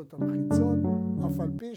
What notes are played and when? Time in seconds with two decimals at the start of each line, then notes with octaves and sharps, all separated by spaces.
0.18 C#3 G3 D4
0.50 F#2 C#3 F#3 A3 D4
0.83 G2 F#3 A3
1.16 E2 D3 F#3 C#4